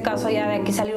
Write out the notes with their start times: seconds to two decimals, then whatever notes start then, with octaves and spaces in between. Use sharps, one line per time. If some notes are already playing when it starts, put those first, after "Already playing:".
Already playing: A2 G3
0.11 B3 D4 G4
0.59 G3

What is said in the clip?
caso, ya de aquí salir